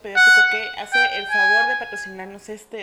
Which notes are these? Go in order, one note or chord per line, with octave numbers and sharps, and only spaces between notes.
F#5
G5
G#5